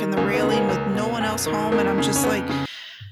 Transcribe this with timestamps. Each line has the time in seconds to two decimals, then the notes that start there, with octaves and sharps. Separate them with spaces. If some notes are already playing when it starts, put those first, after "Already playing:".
Already playing: D#3
0.17 C#2 A#3 C#4
0.34 B3 D#4
0.43 C#3
0.51 A#3 C#4
0.69 C#2
0.94 B2
1.20 F#2
1.46 D#3
1.72 F2 A#3
1.98 C#3
2.16 C#4
2.24 F2 B3
2.49 C#3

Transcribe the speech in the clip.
and the railing with no one else home. And I'm just like,